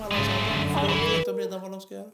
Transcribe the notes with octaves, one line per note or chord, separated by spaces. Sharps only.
G#2 C#3 G#3 A3
F#2 D3
E3 E4